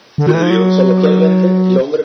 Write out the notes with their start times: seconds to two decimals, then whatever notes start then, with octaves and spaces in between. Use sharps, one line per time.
0.18 D3
0.27 D#3
0.34 E3
0.43 F3
0.50 F#3